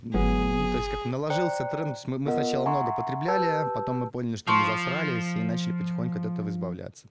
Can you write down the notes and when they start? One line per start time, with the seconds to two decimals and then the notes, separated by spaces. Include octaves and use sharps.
0.14 G1 F#3 B3 G#4
1.30 C5 D5 G5 A#5 F#6 C#7
2.26 B3 F4 A#4 D#5 F#5
2.66 E5 F#5 G#5 A#5 C6 C#6
3.28 G4 B4 A5 E6 G6
4.47 F3 A5 C6 C#6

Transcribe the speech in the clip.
Ну, то есть, как наложился тренд. То есть мы, мы сначала много потребляли, потом мы поняли, что мы засрались, и начали потихоньку от этого избавляться.